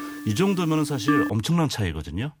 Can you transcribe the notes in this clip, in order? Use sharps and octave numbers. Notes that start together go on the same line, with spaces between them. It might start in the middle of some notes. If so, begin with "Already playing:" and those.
Already playing: D4
D4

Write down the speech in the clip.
이 정도면은 사실 엄청난 차이거든요.